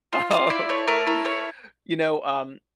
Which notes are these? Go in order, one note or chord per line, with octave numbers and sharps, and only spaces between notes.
F4
F4
E4 D5
A3 C#5
A3 A#4
E4 A#4
A3 C#5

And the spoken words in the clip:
Um, you know, um,